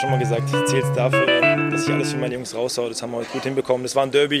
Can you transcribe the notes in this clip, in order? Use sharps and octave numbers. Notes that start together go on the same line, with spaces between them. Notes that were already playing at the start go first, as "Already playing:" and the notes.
Already playing: G5
C#3
C#3
C#3
D4 B4
C#3
C#3
C#3
E4 C#5
E4 D5
D3 E5
E4
E4
D3
D3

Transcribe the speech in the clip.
schon mal gesagt, zählt es dafür, dass ich alles für meine Jungs raushaue. Das haben wir heute gut hinbekommen. Das war ein Derby.